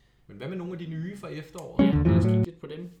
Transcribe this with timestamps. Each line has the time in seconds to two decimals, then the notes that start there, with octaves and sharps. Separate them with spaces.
1.79 F#3 G#3 C#4
1.93 D#2 D3
2.05 F#2 A2 E3 F3
2.23 A2 F#3